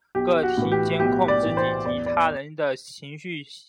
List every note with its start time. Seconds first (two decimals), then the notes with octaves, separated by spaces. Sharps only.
0.15 B1 G4
0.43 F#4
0.57 A2 E3
0.72 G4
1.00 B1 G4
1.28 D5
1.43 A2 E3
1.57 C5
1.85 E2 D5
2.06 D5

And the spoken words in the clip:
个体监控自己及他人的情绪